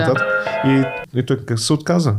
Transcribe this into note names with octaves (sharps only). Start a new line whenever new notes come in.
G#3 C5 F6
B4 C#5 E5 F5 A5
B4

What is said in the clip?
нататък. И, и той се отказа.